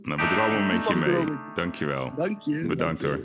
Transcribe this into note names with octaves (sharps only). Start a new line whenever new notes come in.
A3 D4 D#4 G4